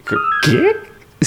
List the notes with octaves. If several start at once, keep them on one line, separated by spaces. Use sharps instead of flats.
F6
D#6
E6
G#6
G6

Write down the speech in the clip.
¿Qué?